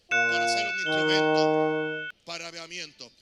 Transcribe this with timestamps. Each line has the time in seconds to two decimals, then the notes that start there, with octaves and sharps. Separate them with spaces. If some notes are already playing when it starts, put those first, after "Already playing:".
0.11 A#2 F4 F#6 C#7 E7
0.86 D#3 G7